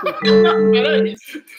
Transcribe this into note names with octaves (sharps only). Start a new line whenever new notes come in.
G3 A4